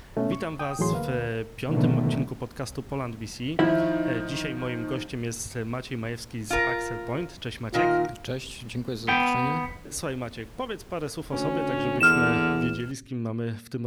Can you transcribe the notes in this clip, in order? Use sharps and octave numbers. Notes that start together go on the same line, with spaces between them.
B2 A3 B3 C#4
C#6
G5 D#6
A2 E3 F#3 G#4 C6
D2 A#3 B4 F5
G#2 B2 D3 D#3 F3 A3
D#3 F3 E4 E5
F4 A#4
A#2 D#3 F4 A#4
B3 G5
D2 C#4
E2 D3 F6 E7